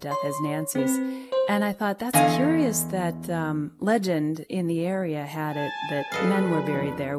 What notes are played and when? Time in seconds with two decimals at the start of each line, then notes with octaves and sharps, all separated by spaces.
0.11 C#5 C6
0.75 C4 B4
1.32 C5
2.13 E2 D3 D#5 F5 G#5
5.48 G#5 A5
6.12 F#3 D4 G#4 A4 B4 D#5 F5
6.73 F2 D3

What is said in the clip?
death as Nancy's. And I thought that's curious that um, legend in the area had it that men were buried there